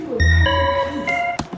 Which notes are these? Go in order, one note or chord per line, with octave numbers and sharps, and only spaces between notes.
E2 A#6
C#5 B5
F5